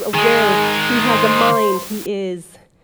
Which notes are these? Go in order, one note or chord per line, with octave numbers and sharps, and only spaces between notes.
D#3 G#3 G#4
C5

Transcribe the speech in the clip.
a will, he has a mind, he is